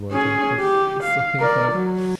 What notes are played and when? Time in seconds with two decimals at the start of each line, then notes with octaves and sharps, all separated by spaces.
0.11 C#4 G#4
0.60 G4
1.04 F5
1.40 A#4 D5
1.72 F#3